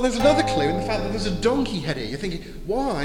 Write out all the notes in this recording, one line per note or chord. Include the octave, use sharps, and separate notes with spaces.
G#2 C4